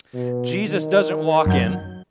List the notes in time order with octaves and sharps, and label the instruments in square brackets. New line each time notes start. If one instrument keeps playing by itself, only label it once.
[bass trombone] B2
D#3
[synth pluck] F#2 F#3 G6